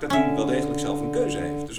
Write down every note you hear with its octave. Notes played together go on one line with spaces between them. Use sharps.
D3 C#4 E5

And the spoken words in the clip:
dat hij wel degelijk zelf een keuze heeft. Dus